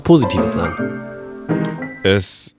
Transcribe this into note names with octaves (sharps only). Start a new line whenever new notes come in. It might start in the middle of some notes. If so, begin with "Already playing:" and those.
C#4 C5 A5 B5
A#2 A3 F4 C5 C#5 D#6
D6 D#6 F6 G6 C7 C#7
C3 A3 D4
C3 D#3 E3 G#3 D#4 G#4
C4 B6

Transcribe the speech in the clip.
Positives sein. Es